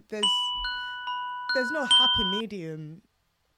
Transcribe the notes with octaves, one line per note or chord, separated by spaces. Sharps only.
B5 F#7
F#6
B5
F#6
B5 G7